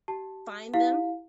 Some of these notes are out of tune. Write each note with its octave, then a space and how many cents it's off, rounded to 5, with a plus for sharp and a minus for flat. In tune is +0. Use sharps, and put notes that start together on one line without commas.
G4 -35 A5 +0
E4 +0 G4 +0 F5 +15